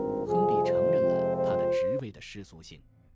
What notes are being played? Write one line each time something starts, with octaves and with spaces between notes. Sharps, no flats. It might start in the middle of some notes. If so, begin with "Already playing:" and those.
Already playing: G#1 G2 C4 A#4
F2 C3 G3 G#4
C5
F2 C3 F3 G#3 C4
C5